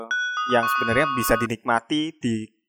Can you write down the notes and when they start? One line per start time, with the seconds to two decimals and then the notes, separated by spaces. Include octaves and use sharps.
0.11 F#6
0.37 D#6
0.50 D#6
0.63 C#6
0.75 D#6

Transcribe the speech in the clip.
yang sebenarnya bisa dinikmati di